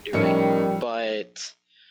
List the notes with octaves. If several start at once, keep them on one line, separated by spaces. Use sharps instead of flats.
A2 D#3 F3 G3 C#4 C#7